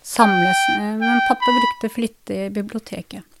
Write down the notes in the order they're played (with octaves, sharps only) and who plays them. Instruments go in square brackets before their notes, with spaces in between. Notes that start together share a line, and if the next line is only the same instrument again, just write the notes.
[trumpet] G5
G5
B5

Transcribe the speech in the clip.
samles. Eh, men pappa brukte flittig biblioteket.